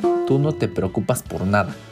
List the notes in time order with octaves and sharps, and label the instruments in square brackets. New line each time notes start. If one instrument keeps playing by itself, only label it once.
[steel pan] F4